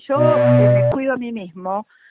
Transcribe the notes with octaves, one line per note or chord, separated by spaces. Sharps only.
B2 D5